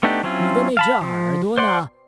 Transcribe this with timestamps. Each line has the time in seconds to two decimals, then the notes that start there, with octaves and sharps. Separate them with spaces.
0.03 A3 B3 D4 D#4 G4
0.23 F#3 C4 C#4 E4 F4
0.77 F5 A5 B5
1.02 F3
1.58 C5 D5 F#5 C6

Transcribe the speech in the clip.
你的那只耳朵呢，